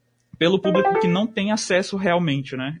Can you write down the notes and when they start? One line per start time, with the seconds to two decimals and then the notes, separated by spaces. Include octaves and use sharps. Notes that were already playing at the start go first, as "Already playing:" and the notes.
0.64 D#4
0.75 C5
0.85 G4
0.95 A4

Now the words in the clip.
pelo público que não tem acesso realmente, né?